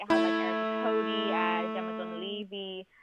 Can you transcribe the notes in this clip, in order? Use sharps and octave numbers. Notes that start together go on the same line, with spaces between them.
A3 E4